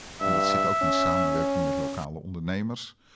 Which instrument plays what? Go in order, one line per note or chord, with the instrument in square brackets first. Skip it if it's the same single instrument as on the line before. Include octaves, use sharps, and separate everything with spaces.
[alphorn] G2 [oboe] E5
[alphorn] C#4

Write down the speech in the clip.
En dat zit ook in samenwerking met lokale ondernemers.